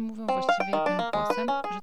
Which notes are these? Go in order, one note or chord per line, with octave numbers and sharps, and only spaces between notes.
C4
F5
G5
D#3
D4
A#3
G#3
B4
C#4
G#4